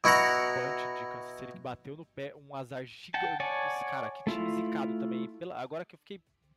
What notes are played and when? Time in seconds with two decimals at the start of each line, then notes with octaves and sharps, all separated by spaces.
0.04 B2 E4 F#4 F#5 A#5
3.14 F#5 G5 A5
3.40 C#5 D5 F#5 G#5 A5
4.27 A3 E4 F4